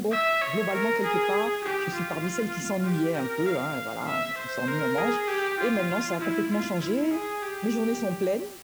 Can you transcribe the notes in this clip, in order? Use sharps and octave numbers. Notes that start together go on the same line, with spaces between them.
E5
C#5
A#4
G#4
G4
F4
G4
A#4
F5
E5
C5
A#4
G#4
G4
F4
E4
F4
E4
G#4
G4